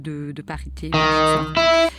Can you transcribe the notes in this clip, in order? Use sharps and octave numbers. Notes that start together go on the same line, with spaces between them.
D#3
E4